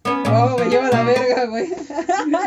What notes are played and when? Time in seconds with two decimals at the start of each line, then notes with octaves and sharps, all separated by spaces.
0.05 B3 C#4
0.25 A#2 C#4
0.58 F3
0.72 G#4
0.92 B2 A#3
1.16 B4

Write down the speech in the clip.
Oh, me lleva la verga, güey.